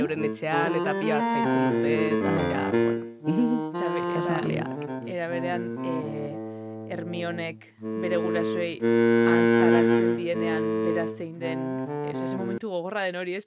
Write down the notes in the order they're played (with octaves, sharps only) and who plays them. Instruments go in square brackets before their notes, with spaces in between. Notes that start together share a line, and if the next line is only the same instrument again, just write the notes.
[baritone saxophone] A2
D3
G3
F3
G3
A3
A#3
C3
A#2
A2
A2
G2
F2
G2
A#2
D#3
F3
A2
A#2
C3
D3
C3
A#2
C3
A#2
C3
A2
A2
A2
A#2
A2
C3
D3
C3
A#2